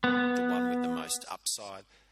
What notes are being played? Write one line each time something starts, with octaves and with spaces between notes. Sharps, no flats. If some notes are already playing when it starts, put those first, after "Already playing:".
B3